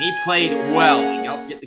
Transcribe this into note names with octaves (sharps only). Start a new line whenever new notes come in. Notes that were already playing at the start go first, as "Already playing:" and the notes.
Already playing: G#5
A#3 C#4 G#4
F#5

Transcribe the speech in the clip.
he played well. He helped get the